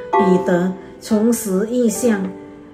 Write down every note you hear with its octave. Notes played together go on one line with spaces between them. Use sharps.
F#4 G4 F5 A5 D6